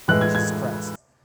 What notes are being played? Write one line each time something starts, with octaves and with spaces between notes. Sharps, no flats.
A2 E3 G#3 F#6
G#6
G#6